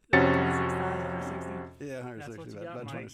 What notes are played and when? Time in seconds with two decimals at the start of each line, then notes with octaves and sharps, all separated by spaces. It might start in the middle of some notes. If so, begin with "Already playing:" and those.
0.13 F2 C3 C#4 F#4 A6 C#7